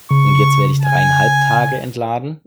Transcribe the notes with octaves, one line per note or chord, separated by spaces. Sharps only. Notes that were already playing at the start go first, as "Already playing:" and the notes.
C#3 C#6
G#5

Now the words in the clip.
und jetzt werde ich dreieinhalb Tage entladen.